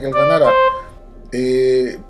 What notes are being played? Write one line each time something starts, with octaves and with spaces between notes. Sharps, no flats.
D5
C5